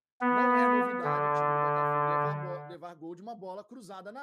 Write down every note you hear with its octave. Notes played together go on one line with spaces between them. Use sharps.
B3
D3